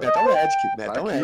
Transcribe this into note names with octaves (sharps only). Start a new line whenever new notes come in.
D#5
A5
C5
G5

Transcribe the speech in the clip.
Metal Magic, Metal Tá aqui. Magic.